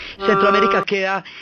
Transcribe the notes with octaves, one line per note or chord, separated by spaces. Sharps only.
G3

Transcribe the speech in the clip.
Centroamérica queda